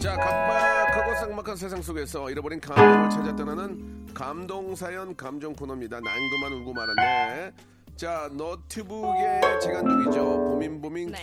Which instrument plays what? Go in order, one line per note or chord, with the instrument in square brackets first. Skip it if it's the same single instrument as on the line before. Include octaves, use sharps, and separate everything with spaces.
[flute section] B4 C#5 E5 G#5
[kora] G#3 B3 D4 G#4
[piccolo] C6
F#6
[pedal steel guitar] F#5 A5 [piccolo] C6
[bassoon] F#4
[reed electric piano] A4 [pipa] C5 C#5
[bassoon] F2
[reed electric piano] A3 C4 E6
[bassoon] E2 [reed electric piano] B3 D4 A4